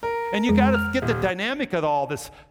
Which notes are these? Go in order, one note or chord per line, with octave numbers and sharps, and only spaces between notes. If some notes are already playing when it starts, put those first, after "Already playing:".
A#4
F2 G#3
F6
D#1